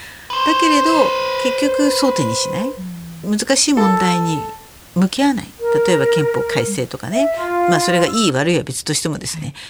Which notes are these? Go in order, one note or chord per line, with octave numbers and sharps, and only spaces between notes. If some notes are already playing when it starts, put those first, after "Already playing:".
B4 C5
A4
A#4
E5
F4
E6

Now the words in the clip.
だけれど結局争点にしない、難しい問題に向き合わない。例えば憲法改正とかね、まあそれがいい悪いは別としてもですね、